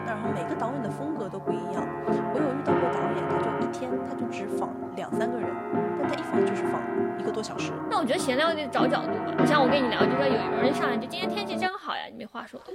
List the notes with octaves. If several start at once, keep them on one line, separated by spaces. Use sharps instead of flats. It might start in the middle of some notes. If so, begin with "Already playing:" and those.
Already playing: G#1
G2 D3
G#1
G2 D3
D#2
C#3 F3 A3
D#2
C#3 F3 A3
G#1
F#2 C#3 F3
G#1
F#2 C#3 F3
A#2
G3 C4 F4
A#2
G3 C4 F4
B1
A#2 F3 G#3
B1
A#2 F3 G#3
C2
A#2 G3
C2
A#2 G3
F#1
F#2 D#3
F#1
F#2 D#3
G2
D#3 F#3 B3 E4
G2
D#3 F#3 B3 E4
D#2
C#3 F#3 B3
D#2
C#3 F#3 B3
A2
F#3 A3 D4 F4
A2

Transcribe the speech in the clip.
那然后每个导演的风格都不一样。我有遇到过导演，他就一天他就只访两三个人，但他一访就是访一个多小时。那我觉得闲聊就找角度吧。你像我跟你聊，就知道有有人上来就今天天气真好呀，你没话说。